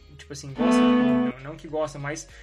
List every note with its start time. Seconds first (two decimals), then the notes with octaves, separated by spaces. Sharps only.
0.57 A3 B3